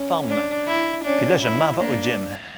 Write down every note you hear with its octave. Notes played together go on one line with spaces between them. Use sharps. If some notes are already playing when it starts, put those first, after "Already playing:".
Already playing: C#4
D4
E4
C#4 D4
E4
A#3 D4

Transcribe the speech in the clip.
forme. Puis là, je m'en vais au gym.